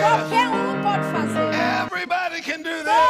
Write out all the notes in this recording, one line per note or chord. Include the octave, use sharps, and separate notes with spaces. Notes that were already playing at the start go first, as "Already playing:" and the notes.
Already playing: D#3
D#3
C4
G3
D#3
D#3
A2
D#4
B3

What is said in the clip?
Qualquer um pode fazer. Everybody can do this.